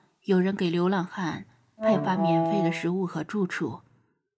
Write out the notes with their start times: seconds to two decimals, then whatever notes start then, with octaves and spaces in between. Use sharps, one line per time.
1.80 A3
1.91 D3
2.01 F#3
2.12 E3